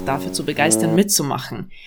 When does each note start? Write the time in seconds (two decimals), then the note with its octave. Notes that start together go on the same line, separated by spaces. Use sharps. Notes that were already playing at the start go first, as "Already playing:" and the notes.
Already playing: F#2
0.57 A2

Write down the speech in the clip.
dafür zu begeistern, mitzumachen.